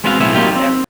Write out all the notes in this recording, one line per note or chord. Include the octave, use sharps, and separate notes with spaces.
G#3 B3 C4 E4 F#4 F5
B1 A2 B3 C4 G#4 E5
F#3 A#3 C#4 D#4 F4 G4
C4